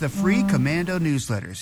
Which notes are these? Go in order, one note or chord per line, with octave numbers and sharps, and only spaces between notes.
G3